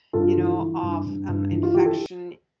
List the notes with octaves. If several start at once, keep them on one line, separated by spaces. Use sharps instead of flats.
G2 F4 A4
E3
E3
G2
G2
G2
E3
F4
E3 G4
A4